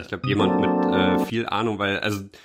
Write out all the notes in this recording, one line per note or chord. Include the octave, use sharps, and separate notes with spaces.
C3 D#6
F#3 A#3 C4 D4 A4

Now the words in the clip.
Ich glaube, jemand mit äh, viel Ahnung, weil, also